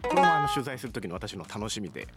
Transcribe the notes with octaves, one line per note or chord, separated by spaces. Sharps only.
B3
D#4
C#4
G#4